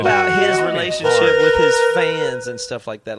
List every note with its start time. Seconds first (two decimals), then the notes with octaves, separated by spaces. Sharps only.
0.03 F#4
0.41 D#5
1.03 A#4 B4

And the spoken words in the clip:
about his y'all are being relationship with his fans and stuff like that?